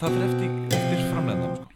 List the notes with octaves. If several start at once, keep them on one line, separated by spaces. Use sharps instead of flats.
B2 C4
C3 F3 C4